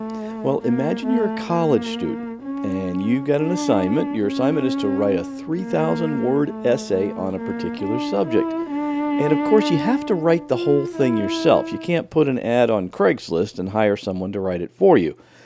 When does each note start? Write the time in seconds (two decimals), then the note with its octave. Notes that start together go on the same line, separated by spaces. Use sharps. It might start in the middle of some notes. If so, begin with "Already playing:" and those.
Already playing: A3
0.62 A#3
1.06 A3
1.51 A#3
2.42 C#4
3.32 D4
4.21 C#4
5.56 A#3
6.47 A3
6.91 A3
7.37 A#3
7.82 D4
8.27 E4
8.72 D4
10.51 F4
10.96 E4